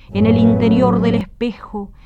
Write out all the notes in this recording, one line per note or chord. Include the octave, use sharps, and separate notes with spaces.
A1 F#2 F#3 A3 B3 C#4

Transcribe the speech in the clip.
en el interior del espejo,